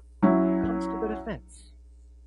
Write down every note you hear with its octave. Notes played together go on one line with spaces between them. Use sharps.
F#3 C#4 E4